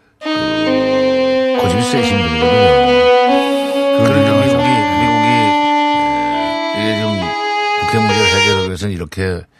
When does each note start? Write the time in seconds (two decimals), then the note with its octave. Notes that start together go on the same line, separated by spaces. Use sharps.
0.23 D#4
0.66 C4
1.54 B3
1.97 A#3
2.41 B3
2.85 B3
3.29 C#4
3.72 C#4
4.60 D4
6.34 E4
7.22 G#4
8.10 A#4